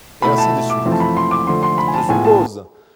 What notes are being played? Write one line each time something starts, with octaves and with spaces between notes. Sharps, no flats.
B2 A3 E4 B5
A5
D6
F2 E3 A3 C4 F4
A5
B5
C6
D6
D3 F3 A3 C6
C6
B5
G#5
A5
A2 G#3 B3 F4 G#5
A5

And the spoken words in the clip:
et ainsi de suite. Je suppose